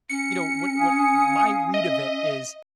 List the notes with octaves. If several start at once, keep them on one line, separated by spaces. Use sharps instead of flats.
C#4 C#7
F5 G#5 D#6
D#5 E5